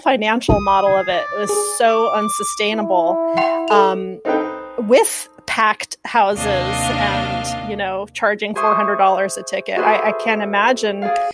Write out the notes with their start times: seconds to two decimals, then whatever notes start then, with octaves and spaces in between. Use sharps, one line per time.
0.50 D#6
0.86 G#4
1.13 D5
1.49 G#4
1.88 D6
2.73 E4
3.37 F#5 G5 C6
3.68 A4 F7
4.25 C4 D#4 A4 B4 G5
6.33 D#2 C3 A#3 D4 D#5 F5
8.55 G#4 C5 E5 C#6 D#6
9.76 F#4 G#4 A4 B4 C5 E5
11.02 G#4 D5 F5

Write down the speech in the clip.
financial model of it was so unsustainable. Um with packed houses and you know charging $400 a ticket I, I can't imagine